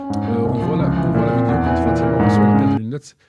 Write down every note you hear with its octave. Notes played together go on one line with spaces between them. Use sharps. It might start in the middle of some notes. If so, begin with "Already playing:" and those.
Already playing: C#4
G#2
A#3
C2
F3
C#2
E3
A#2
C4
E2
E3
A#2
A#3
G#2
G#3
C#3